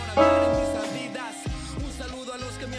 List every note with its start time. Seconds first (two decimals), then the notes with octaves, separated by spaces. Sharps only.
0.17 C#4 D#4 E4 E5